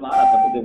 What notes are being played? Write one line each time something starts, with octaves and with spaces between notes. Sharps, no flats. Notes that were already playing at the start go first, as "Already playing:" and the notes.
G5